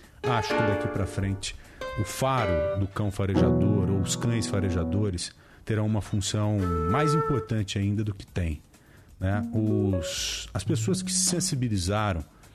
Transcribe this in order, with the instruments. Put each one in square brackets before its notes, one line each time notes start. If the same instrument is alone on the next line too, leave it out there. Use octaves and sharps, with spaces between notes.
[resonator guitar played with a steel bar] G#4 A4
A#3 D4 F4 F#4 G#4 A4
C5
G3 B4
[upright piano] B2 E3 F#3
[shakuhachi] A4
[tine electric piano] A#3
F#4
C#5
A1
A2
F#3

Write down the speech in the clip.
Acho que daqui para frente o faro do cão farejador ou os cães farejadores terão uma função mais importante ainda do que tem. Né? Os, as pessoas que se sensibilizaram